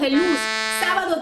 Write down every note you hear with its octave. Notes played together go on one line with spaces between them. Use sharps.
A3